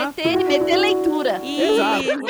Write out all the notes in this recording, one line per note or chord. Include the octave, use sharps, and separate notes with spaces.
E4
F#4
D4
E4
F#4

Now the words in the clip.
E meter, meter leitura. E, Exato.